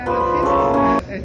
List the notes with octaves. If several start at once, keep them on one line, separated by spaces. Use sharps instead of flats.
F3 G3 B4
B5
C#3 G4 A4 C#5
A#3 B3 E4
A#3 C#4 E4